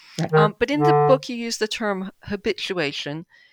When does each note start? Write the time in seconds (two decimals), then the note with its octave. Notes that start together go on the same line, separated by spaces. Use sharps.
0.32 D#3
0.75 D3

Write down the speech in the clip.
Right. um, but in the book you use the term habituation